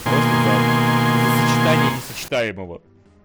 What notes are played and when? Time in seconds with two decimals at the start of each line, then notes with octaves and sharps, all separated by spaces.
0.06 B2 D#3 A#3 G#5 C6